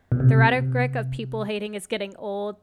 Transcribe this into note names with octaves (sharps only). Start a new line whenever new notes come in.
B2
C3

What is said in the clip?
The rhetoric of people hating is getting old.